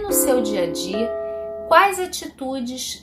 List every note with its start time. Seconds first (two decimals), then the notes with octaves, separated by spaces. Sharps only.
0.09 C#4 D#4 F4 G#4 C5
0.93 G#4 E5